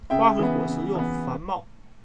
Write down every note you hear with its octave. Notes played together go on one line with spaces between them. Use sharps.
C#3 E5 G5
E3 B3
C#3
E3 B3